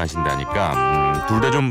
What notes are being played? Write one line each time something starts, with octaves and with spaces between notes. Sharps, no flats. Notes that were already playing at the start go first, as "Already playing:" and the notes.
F4
D4
G4
C#4
A#4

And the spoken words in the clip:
하신다니까 음, 둘다 좀